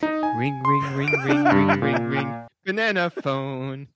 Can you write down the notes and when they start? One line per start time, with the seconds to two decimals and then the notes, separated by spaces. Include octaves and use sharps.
0.03 D#4
0.23 G#5
0.65 C6
1.08 D7
1.29 D4
1.52 G2
1.82 A#2